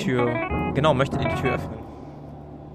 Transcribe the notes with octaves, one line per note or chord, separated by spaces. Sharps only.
C#4
D#4
E4
F#4
E1 E2 D#3 F#3 G#4
F#1 E2 C#3
E4
F#4
F#4